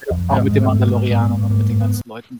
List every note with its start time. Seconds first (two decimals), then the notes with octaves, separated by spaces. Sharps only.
0.11 F2
0.31 G#2 G#3
0.51 G#2
0.58 A3
0.70 G#2
0.84 A#3
0.90 G#2
1.10 G#2 B3
1.30 G#2
1.50 G#2 A#3
1.70 G#2
1.81 B3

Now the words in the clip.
ja, wird, auch ja, mit den Mandalorianern und mit den ganzen Leuten.